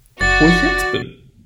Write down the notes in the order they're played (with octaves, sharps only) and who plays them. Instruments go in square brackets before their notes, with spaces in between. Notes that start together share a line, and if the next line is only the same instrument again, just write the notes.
[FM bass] F#1 [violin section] F#4 [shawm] D5 [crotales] A6